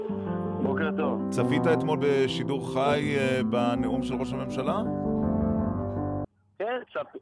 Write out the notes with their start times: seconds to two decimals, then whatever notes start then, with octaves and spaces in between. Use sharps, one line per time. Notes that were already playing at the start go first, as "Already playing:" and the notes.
Already playing: A3
0.09 G2
0.26 F3
0.45 A3
0.63 G2 C3
0.82 G2
1.00 B2 E4
1.19 C4
1.37 B2 C4
1.55 F3
1.74 C3
1.92 F3
2.11 C3
2.28 E3
2.48 C3
2.65 C3
2.84 A3 B3
3.02 A2
3.20 A2 B3
3.38 A2
3.57 B3 C4
3.76 B1
3.94 B3
4.13 B3
4.31 G3
4.49 D3
4.68 G2
4.85 D3
5.04 G1 A3
5.22 F2
5.40 F2
5.58 G1
5.78 G3
5.96 D3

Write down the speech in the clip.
בוקר טוב. צפית אתמול בשידור חי אה, בנאום של ראש הממשלה? כן, צפ,